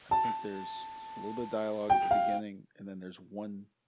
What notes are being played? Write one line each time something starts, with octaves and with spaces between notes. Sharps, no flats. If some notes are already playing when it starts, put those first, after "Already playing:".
A5
G5
F5